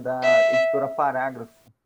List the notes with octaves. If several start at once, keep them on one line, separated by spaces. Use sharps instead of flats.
E5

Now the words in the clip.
da editora Parágrafo.